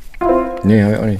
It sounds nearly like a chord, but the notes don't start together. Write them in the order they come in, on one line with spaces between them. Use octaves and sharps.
F4 E4 C4